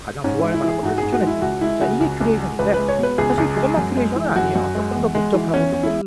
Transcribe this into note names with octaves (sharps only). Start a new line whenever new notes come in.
G#2 C#4
G#3 E4
E4
E3 G#4
G#2 F#4
G#2 G#4
F#4
G#3 E4
C#2 F#4
G#3 E4
C#3 F#4
C#2
C#2
G#3
C#2 B4
G#3 B4
C#5
B2 B4
C#2 G#4
C#2
G#3
F#2
G#3
E3
F#2 F#4
F#2
G#3
E2
G#3
E3
E2 C#4
E2
E4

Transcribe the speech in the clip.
가장 좋아할 만한 것들을 추천해주는. 자, 이게 큐레이션인데, 사실 그것만 큐레이션은 아니에요. 조금 더 복잡하고 조금